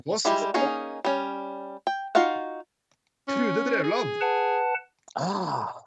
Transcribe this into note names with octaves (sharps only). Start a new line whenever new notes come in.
G3 G#3 E4 G4
A#3 C#4 D#4 G#4
G3 C#4
G5
D#4 F4 F#4 F5 F#5
C#4
G#4
B4 F#5 A5